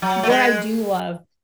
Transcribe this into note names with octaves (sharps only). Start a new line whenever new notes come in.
F#3
A3
G#3